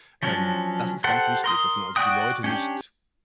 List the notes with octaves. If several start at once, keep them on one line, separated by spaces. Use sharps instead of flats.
F3 F#3 C#4 D4
G4 A4 C5 F#5
A#4 C6 D#6
F#4 D5 F#5 G5 D#6
C#4 D4 G4